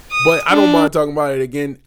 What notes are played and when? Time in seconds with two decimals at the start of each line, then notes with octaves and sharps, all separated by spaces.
0.12 D#6
0.49 D4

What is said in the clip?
but I don't mind talking about it again.